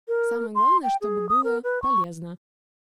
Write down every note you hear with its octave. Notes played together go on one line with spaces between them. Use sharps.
A#4
C6
G5
G#4
D#6
A#4
B4
C#6